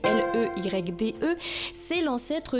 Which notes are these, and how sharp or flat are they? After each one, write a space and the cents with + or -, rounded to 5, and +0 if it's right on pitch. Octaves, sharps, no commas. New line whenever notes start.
F4 -25 C5 +0 G5 -35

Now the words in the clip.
L-E-Y-D-E, e, c'est l'ancêtre